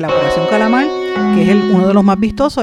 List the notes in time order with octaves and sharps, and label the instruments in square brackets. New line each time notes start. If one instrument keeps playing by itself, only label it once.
[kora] C4 C#4 D#4 [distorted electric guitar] F#4
[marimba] G#3 [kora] F#5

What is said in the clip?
la Operación Calamar, que es el, uno de los más vistosos,